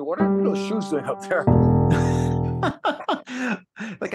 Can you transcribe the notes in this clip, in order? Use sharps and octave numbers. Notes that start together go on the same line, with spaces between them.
G3
E1